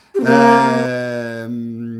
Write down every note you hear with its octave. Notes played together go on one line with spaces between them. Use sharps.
G4
C4
A#3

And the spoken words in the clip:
Euh,